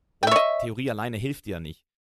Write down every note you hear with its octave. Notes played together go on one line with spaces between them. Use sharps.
C#5 D#5 E5 G5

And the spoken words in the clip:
und Theorie alleine hilft dir ja nicht.